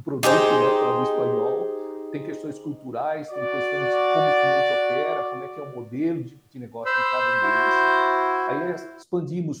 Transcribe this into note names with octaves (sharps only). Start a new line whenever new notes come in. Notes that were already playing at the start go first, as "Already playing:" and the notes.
D#4 G4 G#4 C5
F#4 D5
C5 B5 E6
E4 F#4